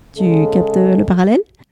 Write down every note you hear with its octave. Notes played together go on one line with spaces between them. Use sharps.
C#3 G#3 A4